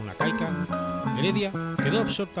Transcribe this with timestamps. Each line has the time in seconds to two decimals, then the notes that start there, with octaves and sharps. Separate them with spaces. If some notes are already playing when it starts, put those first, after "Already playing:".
0.20 A3 A#3 G#4 A#4 C5
0.46 F#2 D3 F3
0.69 F2 C#4 D#5
1.04 C#2 C3 A3 A5
1.55 E3
1.78 C#3 F#3 G#3 A#3 C4 C#4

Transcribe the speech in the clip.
una caica, Heredia quedó absorta